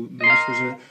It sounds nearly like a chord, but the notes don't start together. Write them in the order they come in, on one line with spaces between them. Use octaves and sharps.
D#5 C6 A#4 F5